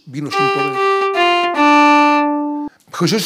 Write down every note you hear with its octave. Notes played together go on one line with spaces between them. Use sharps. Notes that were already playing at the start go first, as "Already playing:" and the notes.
G4
G4
F4
D4